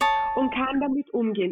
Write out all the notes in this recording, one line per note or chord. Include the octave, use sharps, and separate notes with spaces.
C#5 A5 D#6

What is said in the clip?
und kann damit umgehen.